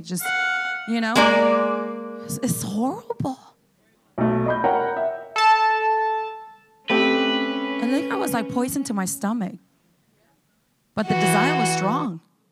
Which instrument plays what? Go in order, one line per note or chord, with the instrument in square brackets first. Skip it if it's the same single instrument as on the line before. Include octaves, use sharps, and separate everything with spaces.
[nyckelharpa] F5 F#5
[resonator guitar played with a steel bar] G#3 A#3 D5
[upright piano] B1 A3
D#5 B5 G6
A#4 C#5 F#5 G5 A#5 B5
E5
[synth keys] A4 A5
[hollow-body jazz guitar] A3 C4 G4 [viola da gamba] C#4 [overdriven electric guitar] B4
[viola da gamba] E3 F#4